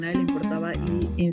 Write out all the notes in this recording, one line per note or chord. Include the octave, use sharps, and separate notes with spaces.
C4
C#4
G#3
D2
G2
D#2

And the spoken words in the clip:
nadie le importaba y,